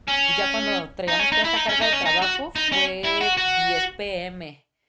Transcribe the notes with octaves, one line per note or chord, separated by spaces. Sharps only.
C#4
D#4
C#4
D#4
E4
D#4
C#4
D#4
C#4
D#4
F#4
D#4
C#4
E4
F#4
F#4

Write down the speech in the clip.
ya cuando traíamos toda esa carga de trabajo fue 10 pm,